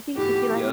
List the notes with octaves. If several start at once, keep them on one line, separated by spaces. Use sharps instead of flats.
A2 E3 B3 F#4 G4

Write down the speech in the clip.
sih Di istilahnya